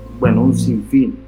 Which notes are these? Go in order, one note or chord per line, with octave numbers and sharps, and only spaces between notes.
A2 F3 A#3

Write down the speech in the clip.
bueno, un sinfín.